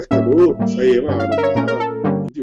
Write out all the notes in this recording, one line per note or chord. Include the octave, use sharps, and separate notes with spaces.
A2 G3 A#3 C#4 E5
A2 G3 A#3
G2 D3 G3 C#4
F5
E5
A#4
C#5
A#2 A3 C#4 A#4
A#4
A4
G2 D3 G3 A#3 C#4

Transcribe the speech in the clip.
खलु, स एव आनन्दः इति